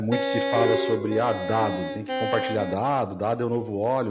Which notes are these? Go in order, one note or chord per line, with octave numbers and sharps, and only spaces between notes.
C#4 B4
G4
F#4
C#4
D4
C4
C4 C#4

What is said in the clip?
Muito se fala sobre ah, dado, tem que compartilhar dado, dado é o novo óleo,